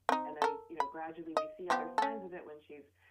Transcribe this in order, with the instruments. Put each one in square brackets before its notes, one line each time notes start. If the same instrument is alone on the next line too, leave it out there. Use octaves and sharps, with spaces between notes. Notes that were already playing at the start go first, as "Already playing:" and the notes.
[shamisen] C4 D#4
A4 A#4
B5
D#5
F3 B3 G4
C#4 A4